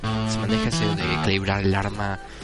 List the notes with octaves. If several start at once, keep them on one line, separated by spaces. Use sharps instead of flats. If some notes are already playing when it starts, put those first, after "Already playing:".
A2
A3
E3
D#2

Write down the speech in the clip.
se maneja eso de calibrar el arma,